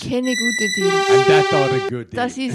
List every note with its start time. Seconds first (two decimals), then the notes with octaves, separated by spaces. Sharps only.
0.22 B6
0.79 G4